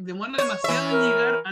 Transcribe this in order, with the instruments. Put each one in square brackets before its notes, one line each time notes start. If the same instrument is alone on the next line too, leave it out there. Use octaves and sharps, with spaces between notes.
[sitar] C#5
E3 E5
[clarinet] A#4